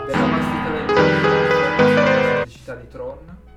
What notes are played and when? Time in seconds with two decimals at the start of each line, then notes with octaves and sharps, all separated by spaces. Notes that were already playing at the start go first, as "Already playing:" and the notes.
Already playing: G#4
0.13 F2 D#3 G#3 B3
0.89 G#4
0.97 F2 D#3 G3 B4
1.24 G#4
1.51 B4
1.79 G#2 D#3 G#3 B3 B4
1.97 D5
2.06 C5